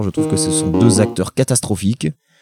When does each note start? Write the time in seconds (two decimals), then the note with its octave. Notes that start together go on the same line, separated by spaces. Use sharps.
0.17 D#3
0.73 F#2
0.95 A#2